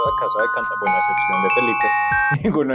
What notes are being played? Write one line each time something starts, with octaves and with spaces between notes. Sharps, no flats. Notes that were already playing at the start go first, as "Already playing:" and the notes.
Already playing: C6 D#6
F#6
G#5 C#7
D7
C#6
E7
G#5 A#6
G6